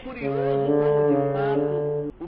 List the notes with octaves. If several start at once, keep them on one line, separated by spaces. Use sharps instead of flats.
C#3
D3
C#3
D3